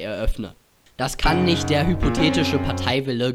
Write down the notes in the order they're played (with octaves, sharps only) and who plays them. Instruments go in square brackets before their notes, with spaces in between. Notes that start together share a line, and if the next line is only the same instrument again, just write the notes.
[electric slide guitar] F#2 D#4 [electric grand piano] C#3 F#5 D7
[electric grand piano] A#2
[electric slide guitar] F#2 C#5 G#5 [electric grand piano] C4 C#4